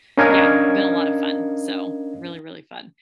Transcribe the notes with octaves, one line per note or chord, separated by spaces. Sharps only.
C#4 D4 A#4 D#5 F5 G#6